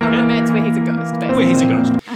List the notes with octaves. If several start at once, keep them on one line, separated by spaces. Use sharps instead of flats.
E3 A#3 A#4
A#3
A#3
E3
E3
A#3
A#3
E3
A#2 C4 C5
F3
A#2
A#3